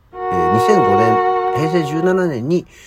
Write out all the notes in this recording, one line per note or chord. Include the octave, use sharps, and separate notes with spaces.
F#4 A#4